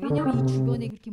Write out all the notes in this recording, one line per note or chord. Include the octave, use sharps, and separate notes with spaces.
C#4
D3
D#4
C4
C3